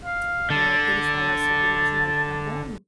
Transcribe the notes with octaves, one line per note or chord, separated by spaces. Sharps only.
F5
D3 A5